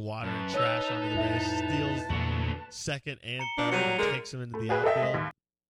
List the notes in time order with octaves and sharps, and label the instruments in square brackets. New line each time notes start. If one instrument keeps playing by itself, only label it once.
[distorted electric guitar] F#2 [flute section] B4 A5
[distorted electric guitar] D#4 D#5 [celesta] C#5 E6
[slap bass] F2 A2 [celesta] E4 E5
[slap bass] E2 A#2 A#3 [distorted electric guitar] D3 F#4
[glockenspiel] A#5 C#7 G7
[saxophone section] E3 D#4 F4 [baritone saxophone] D4
[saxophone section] F2 A#2 G3 [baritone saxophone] F#3 [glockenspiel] C#7 D#7 F7
[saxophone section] D3 A#4 [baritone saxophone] G#3
[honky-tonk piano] A3
F#4 G#4 B4 G5
A4 A#4 D#5 E5 G5
G#3 D#5 B6
D#2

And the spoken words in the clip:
water and trash onto the base, steals second and third, and takes them into the outfield.